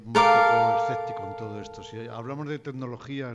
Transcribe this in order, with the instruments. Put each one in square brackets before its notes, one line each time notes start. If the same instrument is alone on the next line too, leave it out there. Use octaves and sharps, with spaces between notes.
[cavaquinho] A4 A#4 F5 D6